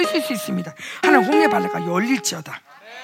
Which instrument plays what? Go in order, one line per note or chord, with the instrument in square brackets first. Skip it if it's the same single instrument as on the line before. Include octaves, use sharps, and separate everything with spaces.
[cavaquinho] D#5
F#4
G#4